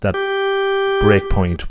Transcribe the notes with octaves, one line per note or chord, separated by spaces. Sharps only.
G4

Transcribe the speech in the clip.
That break point.